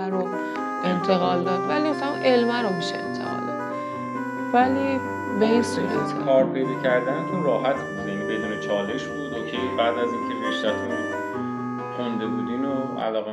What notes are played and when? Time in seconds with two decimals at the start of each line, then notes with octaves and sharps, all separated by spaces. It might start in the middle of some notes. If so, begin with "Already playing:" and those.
Already playing: D#4 G4
0.11 B3 G#4
0.24 G#4
0.32 D#4 B4
0.55 C4 G#4
0.78 C4
1.00 G3 G4
1.23 C3
1.45 G3 G4
1.68 C4
1.90 C4 F4
2.12 C3
2.35 G#4
2.57 G3
2.80 D4
3.03 B2
3.24 B2 G#4
3.47 D4
3.59 B4
3.70 D4 C5
3.93 B2
4.15 C4 B4
4.37 C4
4.60 G2
4.82 G2
5.05 G2
5.27 C4
5.50 G2
5.72 C4
5.87 F4
5.94 D3 G4
6.17 D3 G#4
6.39 F3
6.62 D3 C5
6.74 B4
6.85 F3 C5
7.07 D3
7.30 D3
7.52 B3
7.75 D#2 D5
7.97 D#2
8.19 G3
8.42 D#2
8.64 D3
8.87 D#2
9.09 D#2
9.32 D#2
9.54 G2 C5
9.77 D#4
10.00 C4
10.21 C4
10.44 C4 D5
10.66 G2 D5
10.89 D#4 D5
11.11 D#4 B4
11.33 B2 G#4
11.57 B2
11.78 B3
12.02 B3
12.24 B2
12.46 B2
12.68 B2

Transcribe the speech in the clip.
رو انتقال داد. ولی مثلا علمه رو میشه انتقال داد. ولی به این صورته. کار پیدا کردنتون راحت بود؟ یعنی بدون چالش بود؟ اوکی بعد از اینکه رشتهتون رو خونده بودین و علاقه